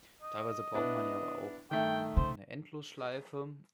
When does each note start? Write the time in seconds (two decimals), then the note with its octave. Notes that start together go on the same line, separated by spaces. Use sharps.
0.22 D#5
0.74 B3 D4 E4
1.71 D#3 A3 E5 G5
2.17 C#3 C5